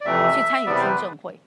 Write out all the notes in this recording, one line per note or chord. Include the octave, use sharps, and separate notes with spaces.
D5
F2 C3 E3 A3 E5
E5
E2 C3 G3 B3 D5
C5
B4